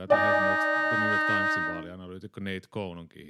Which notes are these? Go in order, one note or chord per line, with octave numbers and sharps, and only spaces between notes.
D#4 D5 D#5 G#5